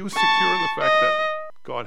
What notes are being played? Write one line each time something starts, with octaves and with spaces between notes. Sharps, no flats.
A5 C#6
D#5